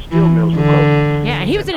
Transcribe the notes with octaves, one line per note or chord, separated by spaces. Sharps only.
E3
D3